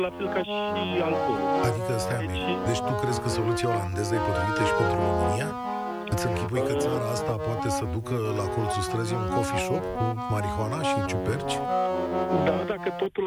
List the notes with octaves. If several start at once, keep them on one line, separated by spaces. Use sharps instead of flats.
F2
G#3
G#3
F#2
D#3
C#4
D#3
F#3
F#3
F#2
F#2
B3
G#3
G#3
A#2
F3
F4
F3
F3
D#4
A#4
G#3
F3
G#3
B3
B3
G#3
F3
F3
F2
F2
F2
G#3
D#3
D#3
C#4
B2
B2
B2
G#3
F#4
F3
F#3
C#4
F#3
F#2
B3
B3
G#3
F#2
C#4
F#2
C#3
B3
F#3
F2
F#3
F#2
F3
F3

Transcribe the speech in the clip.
la fel ca și alcoolul. Adică, stai deci, mic, deci tu crezi că soluția olandeză e potrivită și pentru România? Îți închipui uh, că țara asta poate să ducă la colțul străzii un coffee shop cu marihuana și ciuperci? Da, dacă totul